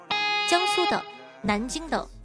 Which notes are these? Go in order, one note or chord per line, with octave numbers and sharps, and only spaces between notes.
G#4